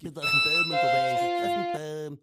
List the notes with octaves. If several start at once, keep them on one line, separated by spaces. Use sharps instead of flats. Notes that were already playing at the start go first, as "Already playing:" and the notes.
E6
C5 F5
F4